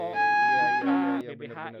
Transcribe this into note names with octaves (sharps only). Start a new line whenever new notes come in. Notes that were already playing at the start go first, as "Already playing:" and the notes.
G#5
C#4